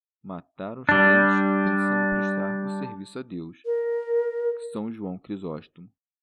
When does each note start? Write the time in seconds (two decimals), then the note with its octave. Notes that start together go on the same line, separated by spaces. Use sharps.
0.89 G3 D4
3.65 A#4